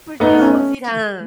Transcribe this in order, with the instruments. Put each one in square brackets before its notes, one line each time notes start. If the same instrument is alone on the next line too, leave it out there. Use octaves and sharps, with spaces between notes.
[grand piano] A3 [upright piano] B3 D#4
[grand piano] C#4